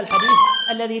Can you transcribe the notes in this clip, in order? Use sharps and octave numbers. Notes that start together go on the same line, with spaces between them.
D6
A6
C#6
C6
G6